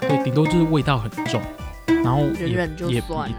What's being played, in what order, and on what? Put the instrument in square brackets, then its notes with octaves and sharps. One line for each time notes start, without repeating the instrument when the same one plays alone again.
[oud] C4
C#4
D#4
D#4
E4
D#4
E4